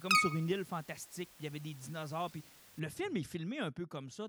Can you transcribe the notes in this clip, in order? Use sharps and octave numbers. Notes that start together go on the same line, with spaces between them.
D#6 C#7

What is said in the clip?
comme sur une île fantastique, puis il y avait des dinosaures. Puis le film est filmé un peu comme ça.